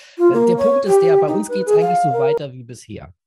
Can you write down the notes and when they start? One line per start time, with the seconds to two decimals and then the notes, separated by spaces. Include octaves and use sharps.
0.18 F4
0.33 A#3
0.58 C#5
0.87 G4
1.28 D#4
1.48 B4
1.66 G#4
1.81 F5
2.13 A#4